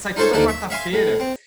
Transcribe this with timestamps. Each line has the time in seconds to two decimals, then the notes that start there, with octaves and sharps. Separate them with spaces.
0.16 D#4 F4 A4 C5 C#5
0.33 D#2 D3 F3 D4 D#4 A5
0.48 E5
0.70 E5 F5 G#5 C6
0.93 A2
1.20 C4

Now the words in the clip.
sai toda quarta-feira